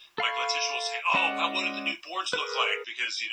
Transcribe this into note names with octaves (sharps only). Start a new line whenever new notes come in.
A4 F5 B5 C#6
G#3 C#4 D5 D#5 F#5
G#4 A#4 B4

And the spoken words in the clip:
like Letitia will say, "Oh, well, what do the new boards look like?" Because you